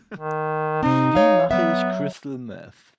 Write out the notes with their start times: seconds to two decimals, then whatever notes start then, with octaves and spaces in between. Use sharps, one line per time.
0.17 D#3
0.83 C3 C4 D#4
1.15 C#5 F5
1.51 F#3 B3 E5